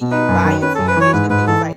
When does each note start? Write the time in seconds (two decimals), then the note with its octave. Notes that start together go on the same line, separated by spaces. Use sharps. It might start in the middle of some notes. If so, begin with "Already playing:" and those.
Already playing: B2
0.11 D#4 B4
0.29 F#2
0.45 D#3
0.62 C#4 B4
0.75 F#2 A4
0.87 B4
0.97 E3 C#5
1.13 G#2 B4
1.30 G#2 B4
1.47 E3 A4